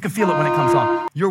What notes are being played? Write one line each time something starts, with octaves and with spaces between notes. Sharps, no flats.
D#4 F4